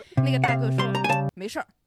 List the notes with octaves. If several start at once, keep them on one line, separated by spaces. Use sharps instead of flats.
C3
F#5
C3 F5
G3 C6
A#5
G#5
C#3 A5